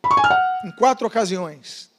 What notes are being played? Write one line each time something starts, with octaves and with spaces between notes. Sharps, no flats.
B5
C#6
G#5
F6
F#5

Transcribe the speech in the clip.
em quatro ocasiões.